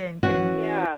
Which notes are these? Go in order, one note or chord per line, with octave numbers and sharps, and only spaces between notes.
E3 C#4 F#4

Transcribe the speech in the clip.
and can yeah.